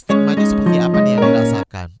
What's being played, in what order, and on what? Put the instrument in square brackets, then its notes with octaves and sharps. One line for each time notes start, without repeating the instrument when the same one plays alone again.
[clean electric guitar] G#3 [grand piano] C#4 C#5
[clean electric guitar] G#3 [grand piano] D#4 D#5
[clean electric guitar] F3 [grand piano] D#4 D#5
[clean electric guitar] G#3 [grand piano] D#4 D#5
[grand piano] A#4
[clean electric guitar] A#2 [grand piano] C#4 C#5